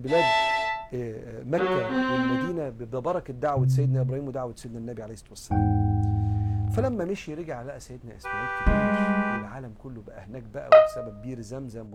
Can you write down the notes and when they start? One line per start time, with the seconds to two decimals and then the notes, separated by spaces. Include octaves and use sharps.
0.11 E5 A5
1.56 F#3
1.93 C4
3.56 C3
5.50 G#1 E2 G#2 F#5 G5
8.24 G4 B4
8.66 G3 G#3
10.72 D#5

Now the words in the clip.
بلاد مكة والمدينة ببركة دعوة سيدنا إبراهيم ودعوة سيدنا النبي عليه الصلاة والسلام. فلما مشي رجع لقى سيدنا إسماعيل كبير والعالم كله بقى هناك بقى بسبب بير زمزم